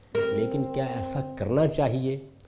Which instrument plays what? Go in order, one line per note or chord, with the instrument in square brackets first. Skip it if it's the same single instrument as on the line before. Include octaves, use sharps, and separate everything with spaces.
[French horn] C4 [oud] A#4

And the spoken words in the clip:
لیکن کیا ایسا کرنا چاہیے؟